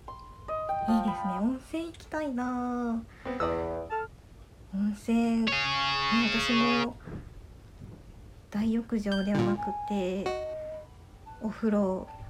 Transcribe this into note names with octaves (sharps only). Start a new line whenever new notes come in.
C6
D#5
G5
F3
B5
B3 C4
E2 D5 D#6 E6
A4 A5 F6
G#4 C#5
G6
A#2 D3 F4
G#5
F#4 D#5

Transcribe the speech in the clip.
いいですね。温泉行きたいな温泉ね私も大浴場ではなくてお風呂